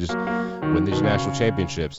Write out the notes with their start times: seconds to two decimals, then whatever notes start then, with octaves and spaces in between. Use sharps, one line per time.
0.09 F#3 A#3
0.27 F#3 A#3
0.62 D#3 F#3
0.91 B2 D#3
1.04 C#3